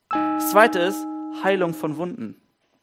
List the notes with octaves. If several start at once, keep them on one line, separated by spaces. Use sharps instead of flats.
D#4 G#5 E6